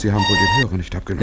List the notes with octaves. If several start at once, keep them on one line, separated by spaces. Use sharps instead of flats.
A#5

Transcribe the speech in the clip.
Sie haben wohl den Hörer nicht abgenommen.